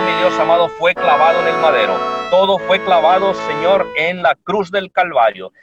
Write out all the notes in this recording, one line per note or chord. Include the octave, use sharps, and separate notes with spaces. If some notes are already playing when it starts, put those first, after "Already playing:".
Already playing: A2 E3 C#4 A4
B2 F#3 A3 C#4 C#5
E5
A2 E3 C#4 C#5
A4
B4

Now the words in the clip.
mi Dios amado, fue clavado en el madero. Todo fue clavado, Señor, en la cruz del Calvario.